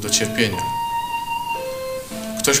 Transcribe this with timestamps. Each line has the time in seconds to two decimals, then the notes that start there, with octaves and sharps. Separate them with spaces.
0.07 A3
0.53 A#5
1.56 C5
2.11 A3